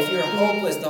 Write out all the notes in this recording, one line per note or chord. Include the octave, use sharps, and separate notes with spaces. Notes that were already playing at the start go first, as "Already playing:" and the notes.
Already playing: A#4
G#3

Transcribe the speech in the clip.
If you're hopeless, the